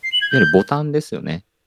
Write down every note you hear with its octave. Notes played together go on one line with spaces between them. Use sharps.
C7
F#7
G#6
G6